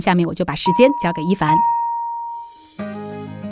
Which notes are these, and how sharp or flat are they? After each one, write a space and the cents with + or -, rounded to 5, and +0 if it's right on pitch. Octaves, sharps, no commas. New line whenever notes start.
A#5 +40
A#5 +5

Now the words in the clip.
下面我就把时间交给一凡。